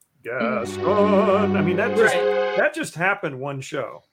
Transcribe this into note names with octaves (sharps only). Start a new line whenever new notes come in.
G2 F#4
G#4 C5 F#5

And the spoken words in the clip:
mm-hmm. Gaston. I mean that just right. that just happened one show.